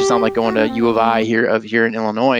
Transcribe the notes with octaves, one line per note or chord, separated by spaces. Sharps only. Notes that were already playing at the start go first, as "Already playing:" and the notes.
Already playing: G4
F#4
D4
C4
B3
A3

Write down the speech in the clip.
It's not like going to U of I here of here in Illinois.